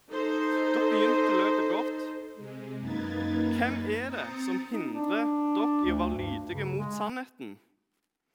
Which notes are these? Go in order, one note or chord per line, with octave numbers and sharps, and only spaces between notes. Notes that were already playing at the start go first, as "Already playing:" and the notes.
D#4 A4 C5
C3 G#3
F#2 A#3 D#4 B4 G#6 A6
C4 A#5 D#6 A6 C#7
D#4
D4
D2
G2
C#3
G#3